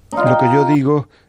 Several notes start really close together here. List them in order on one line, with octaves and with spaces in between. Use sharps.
D#4 F4 D#5 G5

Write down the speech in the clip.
lo que yo digo